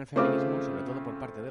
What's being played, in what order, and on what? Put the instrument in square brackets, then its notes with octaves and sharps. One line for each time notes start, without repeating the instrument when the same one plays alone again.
[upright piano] C#3 C5 D6 [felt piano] A3 C4 F4